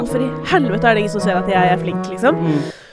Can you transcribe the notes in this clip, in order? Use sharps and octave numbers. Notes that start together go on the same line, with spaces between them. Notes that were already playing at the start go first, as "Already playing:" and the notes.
Already playing: B3 C#4 D#4 E4
D#3 A#4 C#5
A#4 C#5
E3
A#4 C#5
B4 D#5
B4 D#5
F#3 B4 D#5
A#4 C#5
B4
E3 F#4 A#4
F#3
E3 E4 G#4
D#4 F#4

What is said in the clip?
Hvorfor i helvete er det ingen som ser at jeg er flink, liksom? Mm.